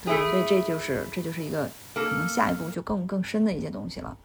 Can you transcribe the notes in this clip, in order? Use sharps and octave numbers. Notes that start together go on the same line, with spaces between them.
A3 E4 G#4
A#3 A4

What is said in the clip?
对所以这就是这就是一个可能下一步就更更深的一些东西了。